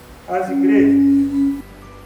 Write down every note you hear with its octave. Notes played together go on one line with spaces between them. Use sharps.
C#4
C#4